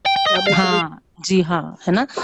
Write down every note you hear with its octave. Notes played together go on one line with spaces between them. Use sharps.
G5
G5
D#5
G5
F5